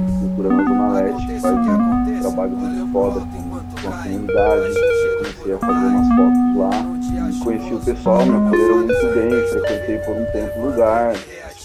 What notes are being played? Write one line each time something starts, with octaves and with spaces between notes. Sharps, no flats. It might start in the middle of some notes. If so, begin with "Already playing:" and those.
Already playing: F#3
B3
D4
B3
B3
A#3
G#3
A#3
B3
A#4
B4
A#4
A#4
B4
A#4
A#3
B3
A#3
B3
F#3
G#3
F4
B4
A#4
A#4
D5